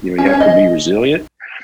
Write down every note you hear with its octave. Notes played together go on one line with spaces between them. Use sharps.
C#4
C#5
C#4
D#5